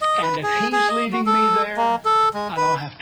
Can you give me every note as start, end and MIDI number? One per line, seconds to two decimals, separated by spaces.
0.02 0.22 75
0.23 0.36 71
0.43 0.68 68
0.72 0.89 68
0.89 1.05 75
1.13 1.21 66
1.26 1.62 69
1.77 1.96 58
2.05 2.29 69
2.34 2.48 56
2.57 2.74 71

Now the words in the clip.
and if he's leading me there, I don't have